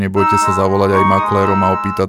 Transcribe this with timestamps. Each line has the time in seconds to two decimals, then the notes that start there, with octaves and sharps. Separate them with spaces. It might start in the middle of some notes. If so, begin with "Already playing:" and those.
0.16 D#4 E6
0.41 G#3
0.67 G#3
0.92 D#4 C#6
1.17 G#3 D#6
1.43 D#4 E6
1.69 G#3